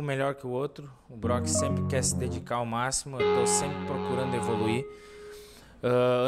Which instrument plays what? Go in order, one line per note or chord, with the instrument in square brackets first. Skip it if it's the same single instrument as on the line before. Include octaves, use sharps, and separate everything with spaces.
[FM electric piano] F#2 A#3 [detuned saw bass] D#3
[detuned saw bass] F#2 [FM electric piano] D#5 C#6
[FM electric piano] C#3 F#3
[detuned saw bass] F2
[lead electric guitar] F#2 [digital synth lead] G#4